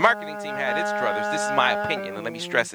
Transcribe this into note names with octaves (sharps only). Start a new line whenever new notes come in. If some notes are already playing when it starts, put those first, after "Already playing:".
Already playing: G#3
G#3
G3
E3
F3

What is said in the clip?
marketing team had its druthers. This is my opinion, and let me stress